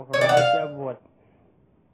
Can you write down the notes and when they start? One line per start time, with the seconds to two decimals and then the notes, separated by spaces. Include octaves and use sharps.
0.13 C#5
0.21 D5
0.29 F#5
0.37 F5